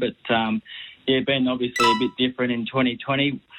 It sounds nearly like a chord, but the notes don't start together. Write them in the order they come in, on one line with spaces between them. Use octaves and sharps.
B6 E6 B5